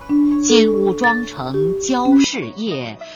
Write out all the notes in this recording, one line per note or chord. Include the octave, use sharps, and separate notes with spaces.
D4
A4
A6
G4
C#4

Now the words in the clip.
金屋妆成娇侍夜，